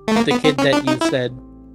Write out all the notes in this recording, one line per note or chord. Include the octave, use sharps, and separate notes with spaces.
A3
A#3
B3
C4
C#4
D4
D#4
E4